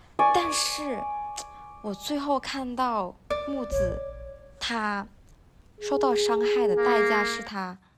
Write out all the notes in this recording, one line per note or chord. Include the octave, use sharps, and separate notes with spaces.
D5 G#5 C#6
D2 D5
A#1 C3 C#5
G#4
A#3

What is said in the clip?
但是，我最后看到木子，他受到伤害的代价是他